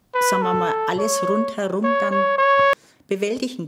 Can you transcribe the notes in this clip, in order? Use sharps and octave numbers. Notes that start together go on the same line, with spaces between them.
B4
A4
C#5
C#5
C#5
C#5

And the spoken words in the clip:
sagen wir mal alles rundherum dann bewältigen